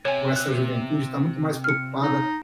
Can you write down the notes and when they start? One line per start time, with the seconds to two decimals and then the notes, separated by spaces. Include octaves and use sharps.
0.05 C3 C#5 G#5
0.36 F#6
1.64 F6 C#7
2.03 D#4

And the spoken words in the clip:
ou essa juventude, está muito mais preocupada